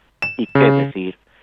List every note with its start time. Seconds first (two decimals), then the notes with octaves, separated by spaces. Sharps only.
0.22 E7
0.55 C#3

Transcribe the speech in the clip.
¿Y qué decir